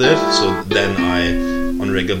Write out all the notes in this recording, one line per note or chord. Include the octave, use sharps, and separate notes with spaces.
G3 A3 E4 F4 G4
F4 G#4 A4 C#5
C4 F4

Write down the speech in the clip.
it. So then I, on a regular